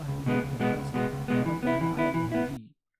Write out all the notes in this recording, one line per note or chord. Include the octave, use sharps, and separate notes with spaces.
C#2
B2 G#3 B3
C#2
B2 G#3 B3
C#2
B2 G#3 B3
C#2
B2 G#3 B3
E3
B3 E4
E3
B3 E4
E3
B3 E4